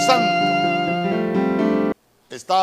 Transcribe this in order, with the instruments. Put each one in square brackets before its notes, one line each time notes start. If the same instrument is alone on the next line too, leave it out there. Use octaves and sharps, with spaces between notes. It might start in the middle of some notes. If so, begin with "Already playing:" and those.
Already playing: [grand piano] D3 F3 G3 [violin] F5
[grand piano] F3
D3 G3
F3
F3
G3
F3 A3
G3 C4
A3 D4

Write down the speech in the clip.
Santo. Está